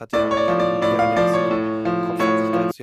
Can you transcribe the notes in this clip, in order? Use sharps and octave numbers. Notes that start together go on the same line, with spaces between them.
A2 D5
C#5
D5
F3
D5
A2 D5
F5
F3 D5
C#5
A2
F3
A2 C#5
F3